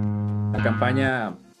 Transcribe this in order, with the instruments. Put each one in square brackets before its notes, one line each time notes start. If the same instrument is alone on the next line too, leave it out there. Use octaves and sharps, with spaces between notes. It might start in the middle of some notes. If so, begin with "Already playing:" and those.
Already playing: [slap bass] G#2
G#2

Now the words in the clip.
La campaña